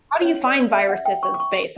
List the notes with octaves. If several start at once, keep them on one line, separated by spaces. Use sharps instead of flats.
C#4 F#4 B4 C#5
D5
E5
F#5
G5
C#6
D6
C#6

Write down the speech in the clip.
how do you find viruses in space?